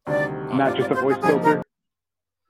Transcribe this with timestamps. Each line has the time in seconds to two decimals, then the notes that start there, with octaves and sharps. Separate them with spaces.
0.07 D2 C3 D#3 G3 D5
0.64 G#2 G3 C4 F4 D5
0.79 D5
0.94 C5
1.09 G#4
1.23 D2 C3 F3 A#3 D#4 G#4
1.43 A#4